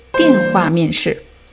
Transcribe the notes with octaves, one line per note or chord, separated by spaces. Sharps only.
E3 G3 A#3 D4 F4 C5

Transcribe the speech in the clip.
电话面试。